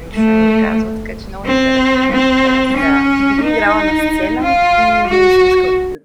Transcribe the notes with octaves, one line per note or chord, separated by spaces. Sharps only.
A3
C4
C4
C#4
D#4
F4
F#4